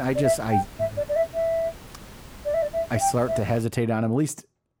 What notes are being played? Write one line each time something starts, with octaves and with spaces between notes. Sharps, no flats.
D5
E5
G5
E5
D5
D5
E5
E5
D5
E5
D5
E5
E5
G5
E5